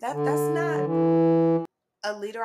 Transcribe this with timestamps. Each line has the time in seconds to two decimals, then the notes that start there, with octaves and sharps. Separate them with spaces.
0.11 D3
0.76 F#3
0.82 E3